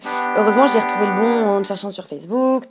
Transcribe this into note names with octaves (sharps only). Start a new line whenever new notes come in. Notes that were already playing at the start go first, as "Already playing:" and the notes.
B3 D4 G4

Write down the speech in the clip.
Heureusement, j'ai retrouvé le bon en te cherchant sur Facebook.